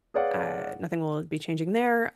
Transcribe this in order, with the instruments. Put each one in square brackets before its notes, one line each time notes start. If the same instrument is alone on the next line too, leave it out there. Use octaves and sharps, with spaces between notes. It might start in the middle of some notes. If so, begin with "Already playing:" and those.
[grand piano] G#4 B4 C#5 D5 F5 F#5